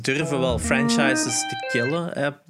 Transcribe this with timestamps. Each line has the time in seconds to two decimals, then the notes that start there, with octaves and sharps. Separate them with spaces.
0.21 E3
0.50 D#2
0.64 A#3
1.02 D#4
1.29 G5
1.63 C5